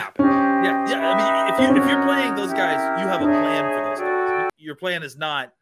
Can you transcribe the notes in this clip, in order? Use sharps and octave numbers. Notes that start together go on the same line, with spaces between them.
C#4 G4 C5 D#5
D#4 G4 B4 E5
C4
C#4 D#4 F#4 A#4 C#5
E4 G4 A#4
D4 D#4 G#4 C#5 E5
F#4 A4 D5 G5